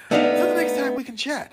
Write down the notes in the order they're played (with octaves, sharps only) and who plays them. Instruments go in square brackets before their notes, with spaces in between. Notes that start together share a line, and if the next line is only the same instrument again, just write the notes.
[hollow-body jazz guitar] A3 B3 D4 D#4 D#5 F5